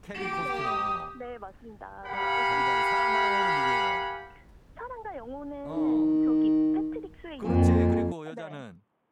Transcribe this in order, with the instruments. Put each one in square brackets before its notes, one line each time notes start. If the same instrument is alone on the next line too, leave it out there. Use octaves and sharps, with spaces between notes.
[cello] G4
[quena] D#6
[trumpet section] G4 A#4 F5 F#5 G#5 B5
[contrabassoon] D#3
[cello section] F2 [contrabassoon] A#2